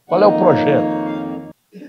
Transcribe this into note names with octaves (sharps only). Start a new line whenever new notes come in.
F2 D#3 A#3 D#4 F#5
D#5
C#5
F5